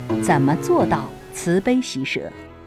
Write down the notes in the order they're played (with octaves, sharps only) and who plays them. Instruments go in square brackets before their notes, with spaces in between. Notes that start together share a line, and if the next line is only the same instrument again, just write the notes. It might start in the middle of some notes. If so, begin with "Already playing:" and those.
Already playing: [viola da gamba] B2
[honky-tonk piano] A2
[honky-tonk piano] A#2 [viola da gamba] C#3
[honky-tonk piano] A2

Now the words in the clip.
怎么做到慈悲喜舍，